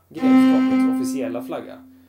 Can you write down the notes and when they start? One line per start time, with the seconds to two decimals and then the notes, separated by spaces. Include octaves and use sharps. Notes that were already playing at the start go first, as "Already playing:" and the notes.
0.21 C4